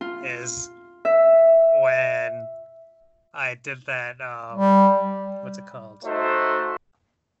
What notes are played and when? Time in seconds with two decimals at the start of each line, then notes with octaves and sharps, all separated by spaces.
0.01 F4
1.05 E5
4.53 G3
6.04 A3 D#4 F#4 C5